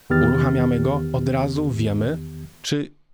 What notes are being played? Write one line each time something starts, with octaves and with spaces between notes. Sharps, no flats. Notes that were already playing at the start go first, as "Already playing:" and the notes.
E2 D#3 B3 G4 F6 A6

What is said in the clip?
uruchamiamy go, od razu wiemy, czy